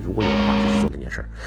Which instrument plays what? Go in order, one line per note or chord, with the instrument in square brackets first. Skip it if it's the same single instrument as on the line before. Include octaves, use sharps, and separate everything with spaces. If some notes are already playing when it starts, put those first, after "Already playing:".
[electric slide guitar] G#3 C#4 A#4 C#5 A#5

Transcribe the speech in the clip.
如果有的话，就去做那件事儿，